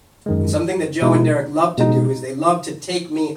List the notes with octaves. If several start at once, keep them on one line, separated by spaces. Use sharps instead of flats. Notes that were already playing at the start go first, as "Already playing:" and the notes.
F#2 D#3 G#3
B2 G#3 D#4
B2 G#3 D#4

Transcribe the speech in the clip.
And something that Joe and Derek love to do is they love to take me